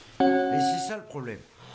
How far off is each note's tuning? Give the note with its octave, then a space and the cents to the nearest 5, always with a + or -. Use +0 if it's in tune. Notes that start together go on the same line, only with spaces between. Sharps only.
C#4 -25 F#4 +0 F#5 -10